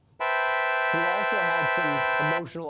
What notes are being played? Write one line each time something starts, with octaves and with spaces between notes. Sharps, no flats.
B4 C5 E5 G5 A5 B5